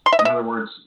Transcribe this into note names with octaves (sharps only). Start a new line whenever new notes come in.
C6
E5
D#5
E5